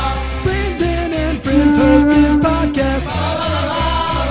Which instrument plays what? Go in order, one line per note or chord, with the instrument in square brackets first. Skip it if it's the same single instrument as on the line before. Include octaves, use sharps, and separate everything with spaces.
[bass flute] D4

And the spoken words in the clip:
Friends host this podcast.